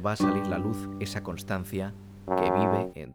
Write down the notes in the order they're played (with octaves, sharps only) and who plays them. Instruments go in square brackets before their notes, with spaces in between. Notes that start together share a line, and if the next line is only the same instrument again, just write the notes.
[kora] G2 G4
[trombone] F#2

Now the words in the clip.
va a salir la luz esa constancia que vive en